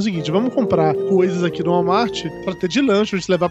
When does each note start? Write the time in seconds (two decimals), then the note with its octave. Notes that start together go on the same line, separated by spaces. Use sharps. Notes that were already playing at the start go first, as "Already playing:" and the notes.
0.11 C3 F3 A3 A4
0.51 A#2 G3 A#3 G4
0.91 C3 F3 A3
1.31 C3 D#3 A3 G4
1.70 C3 F3 A#3
2.10 D3 F3 A#3 F4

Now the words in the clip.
o seguinte: vamos comprar coisas aqui no Walmart pra ter de lanche, pra gente levar